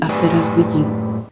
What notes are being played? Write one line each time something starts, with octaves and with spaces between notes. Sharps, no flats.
F#2 A2 G4 B4 D5 G#5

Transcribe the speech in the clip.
a teraz vidím.